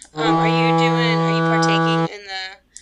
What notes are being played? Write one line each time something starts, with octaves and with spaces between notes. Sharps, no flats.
D#3
E3